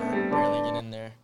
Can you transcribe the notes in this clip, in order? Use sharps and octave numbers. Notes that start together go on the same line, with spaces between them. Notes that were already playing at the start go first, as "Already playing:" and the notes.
Already playing: A3 B3 C4 D4
G3
D3 B4 D5 A5 D6